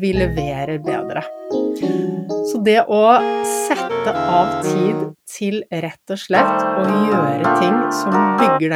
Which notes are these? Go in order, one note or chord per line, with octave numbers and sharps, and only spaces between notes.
B1 B2 G#3 G#4 A#6
F4
E4 F#4 D#5
A#3 C4 D#4 G#4
E3 F3 G3 C#4 D4 F#4
D#4 G#4
A#3 G#4
F#3 C4 F4 G4
F#2 C3 A#3 A4 A#4 C#5
E2 D3 E3 E5 F5
D#3 F#3
D#3 G3 A3 C5
D3 G#3
A#2
A3 B3 F4 G4
D4 F#4 A#4
C4 D#5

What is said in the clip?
vi leverer bedre. Så det å sette av tid til rett og slett å gjøre ting som bygger